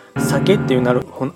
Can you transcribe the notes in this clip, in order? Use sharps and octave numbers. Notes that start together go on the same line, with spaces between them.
E1 D#2 C#3